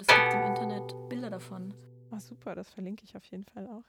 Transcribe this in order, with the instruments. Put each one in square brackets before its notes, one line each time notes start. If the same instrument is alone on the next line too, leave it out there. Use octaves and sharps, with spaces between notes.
[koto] B2 B3 G4 A4 F#5 G#5